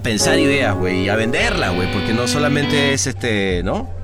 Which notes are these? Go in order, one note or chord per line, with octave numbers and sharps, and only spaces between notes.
G#3 C#4 F#4
B3 G5
B6
D3 B3 E4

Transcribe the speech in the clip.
pensar ideas, güey, y a venderlas, güey, porque no solamente es este, ¿no?